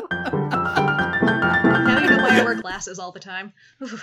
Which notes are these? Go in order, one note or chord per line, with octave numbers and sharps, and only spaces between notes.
F2 G6
D3 G3
F2 E6
F6
D3 G3 G5
F6
F2 G6
A6
C3 E3 A3
G6
F2 F6
A6
C3 E3 A3 A6
F6
G6
A2 F6
G6
F3 A3 A6
G6
A2 G6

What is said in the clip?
Now you know why I wear glasses all the time.